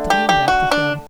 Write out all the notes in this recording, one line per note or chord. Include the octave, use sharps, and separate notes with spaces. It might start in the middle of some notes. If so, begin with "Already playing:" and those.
Already playing: D3 A3
G4
G4
F#4
D4